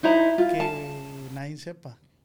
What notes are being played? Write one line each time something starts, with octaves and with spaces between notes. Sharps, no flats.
D#4 E4 C5 A#5
F4
A5